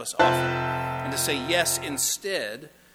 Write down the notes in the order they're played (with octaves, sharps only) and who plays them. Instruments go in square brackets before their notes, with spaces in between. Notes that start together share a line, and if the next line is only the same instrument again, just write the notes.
[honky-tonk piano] F1 F4 C5 E5 A5 F#6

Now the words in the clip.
us often, and to say yes instead